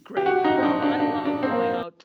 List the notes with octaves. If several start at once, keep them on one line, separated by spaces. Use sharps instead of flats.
G4
F#4
D#4
C4
D4
D4
D4
D4
C4
A#3